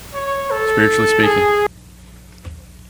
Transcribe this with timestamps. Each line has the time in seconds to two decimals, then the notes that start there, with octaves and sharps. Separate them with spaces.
0.14 C#5
0.51 A4
1.23 G#4